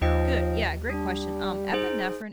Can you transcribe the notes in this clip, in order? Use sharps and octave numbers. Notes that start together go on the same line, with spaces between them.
D#2 F3 D#4 D#5 G5
G3 D4
D#4 G#4 C5